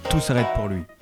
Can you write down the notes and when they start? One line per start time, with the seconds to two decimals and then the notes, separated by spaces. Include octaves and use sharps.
0.05 D#3 C4 D#4
0.37 E3 D#4 E4 F#4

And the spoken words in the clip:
Tout s'arrête pour lui.